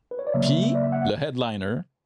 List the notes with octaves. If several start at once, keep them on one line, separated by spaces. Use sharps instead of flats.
B4
C#5
D5
C#3 F#3 A#3 E5
E5
D5
E5
F#5